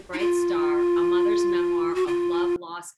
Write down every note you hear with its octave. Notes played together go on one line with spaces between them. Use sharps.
D#4
F4
F#4
F4